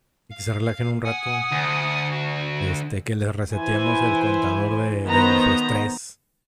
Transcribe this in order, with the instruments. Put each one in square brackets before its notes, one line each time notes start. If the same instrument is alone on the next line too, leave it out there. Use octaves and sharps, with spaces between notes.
[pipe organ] F5
F#5 G#5 D#6
[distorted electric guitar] D2
[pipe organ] F#4
[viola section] E3 E4 C5 G#5
D#3 B3 C5 A#5